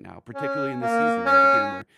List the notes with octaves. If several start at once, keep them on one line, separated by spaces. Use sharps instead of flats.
C#4
A#3
C#4